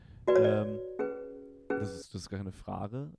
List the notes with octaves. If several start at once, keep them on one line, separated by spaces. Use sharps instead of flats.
F#4 B4 D5
C#5
D5
C#4 G#4 B4
C#4 G#4 B4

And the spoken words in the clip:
Ähm, das, ist, das ist gar keine Frage.